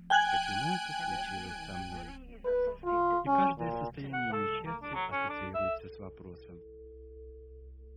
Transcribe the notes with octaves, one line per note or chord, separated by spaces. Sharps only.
G5 G#5 F#6 G#6 F#7
B4
F4
C#4
A#2
F#5
A4
A#3
D4
F#3
C#4
D4
E5